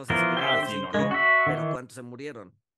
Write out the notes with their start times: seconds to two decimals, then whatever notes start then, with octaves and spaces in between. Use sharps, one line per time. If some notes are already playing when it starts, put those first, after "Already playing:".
0.10 E3 F3 B3 A#4 C5
0.37 G4 C5 E5 G5
0.63 C5
0.94 C#3 G#3
1.11 F#4 E5
1.47 D#3 E3